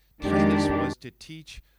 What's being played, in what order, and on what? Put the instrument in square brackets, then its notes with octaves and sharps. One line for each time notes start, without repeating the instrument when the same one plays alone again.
[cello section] F2 D#3 G#3 D4 G4